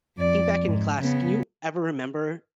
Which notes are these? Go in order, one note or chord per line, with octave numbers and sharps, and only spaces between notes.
F2 D5
G#2
C#3 B3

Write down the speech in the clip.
think back in class can you ever remember